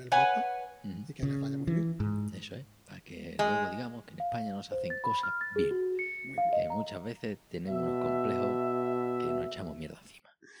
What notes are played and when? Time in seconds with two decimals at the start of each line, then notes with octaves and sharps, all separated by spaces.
0.12 B4 C#5 F#5 G#5
1.23 C#3
1.67 E3
2.00 G#2
3.39 G#3
4.20 F5
4.72 C5
4.90 A6
5.04 B5
5.23 F6
5.41 A6
5.56 G#4
5.71 F#4
5.99 C#7
6.38 F5
6.53 D#5
6.70 A#5
7.69 B2 E5